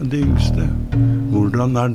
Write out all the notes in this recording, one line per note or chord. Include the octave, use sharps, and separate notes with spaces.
D#1 D#2
A#2 C#3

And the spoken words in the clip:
de yngste, hvordan er